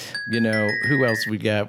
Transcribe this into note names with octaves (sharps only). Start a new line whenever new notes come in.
G#6
G#6
B6
A#6
A#6
A6